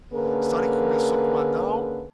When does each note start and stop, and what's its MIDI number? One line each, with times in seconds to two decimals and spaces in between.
0.13 2.06 50
0.13 2.06 58
0.13 2.06 61
0.13 2.06 68
0.13 2.06 70
0.13 2.06 71